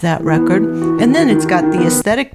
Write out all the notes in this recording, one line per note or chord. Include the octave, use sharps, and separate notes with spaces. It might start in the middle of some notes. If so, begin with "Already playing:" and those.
E3
B3
E3
E3
F#4
D#3
F#4
D#3
D#3
D#3
B3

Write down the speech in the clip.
that record. And then it's got the aesthetic